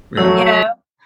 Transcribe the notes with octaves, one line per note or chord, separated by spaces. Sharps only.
F#3 A3 E6
B6